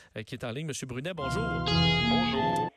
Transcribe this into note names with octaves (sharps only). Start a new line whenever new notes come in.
C#2 B2 E3 F5 C6
F1 E3 G#4
A#3 G#5
B2 D#3 F3 A5